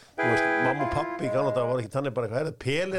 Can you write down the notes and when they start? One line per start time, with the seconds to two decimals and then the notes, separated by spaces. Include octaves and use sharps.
0.18 E4 G#4 B4 G5
0.78 E4 F4
1.23 G#3